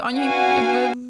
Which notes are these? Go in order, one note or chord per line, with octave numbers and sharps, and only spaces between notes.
B3 D4 F#4 F5 G#5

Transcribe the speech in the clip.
Oni jakby